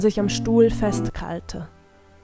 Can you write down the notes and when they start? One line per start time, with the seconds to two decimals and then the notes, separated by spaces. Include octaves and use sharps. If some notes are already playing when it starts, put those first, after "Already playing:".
0.19 A#2 A#3 C#4
0.86 G4
0.92 A#2 G#3 B3 E4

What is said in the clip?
sich am Stuhl festkrallte.